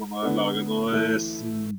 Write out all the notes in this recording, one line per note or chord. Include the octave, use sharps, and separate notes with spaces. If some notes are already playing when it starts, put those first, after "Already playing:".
D3 B3 D4 A4
E3 A3 E4 A4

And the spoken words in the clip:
man har laga noe sånn